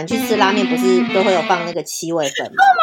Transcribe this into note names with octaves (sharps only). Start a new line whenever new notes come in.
C4
B3
C4
A#3
B3
A#3
A3
A#3
A3